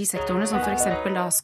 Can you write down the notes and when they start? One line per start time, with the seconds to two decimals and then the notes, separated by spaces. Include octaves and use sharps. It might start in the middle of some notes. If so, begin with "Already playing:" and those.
0.15 C#3 F#3 D#4
0.53 D#3 B3 F#4 F#5
0.62 G#5
0.71 F#5
0.80 D#5
0.90 F#3 D#4 B4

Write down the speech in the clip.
de sektorene som f.eks. da skole,